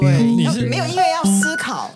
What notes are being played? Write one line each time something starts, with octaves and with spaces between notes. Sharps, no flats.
C#3
A#3
B2
F#5
G3
F#6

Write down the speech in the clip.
对，你是没有，因为要思考。